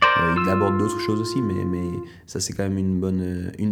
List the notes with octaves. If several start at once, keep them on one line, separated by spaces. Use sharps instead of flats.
A#4 C5 D5
F4 E6